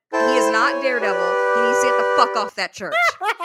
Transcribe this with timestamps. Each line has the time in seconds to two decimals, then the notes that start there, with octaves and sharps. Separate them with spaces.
0.13 E4 A4 C5 G5 A5 G6
0.62 C#5 G#5
1.01 G4 B4 D5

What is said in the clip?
he is not Daredevil. He needs to get the fuck off that church.